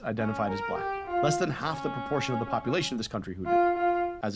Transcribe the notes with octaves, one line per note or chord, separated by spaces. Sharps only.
C#4
A#4
G4
F4
C#4
F4
F4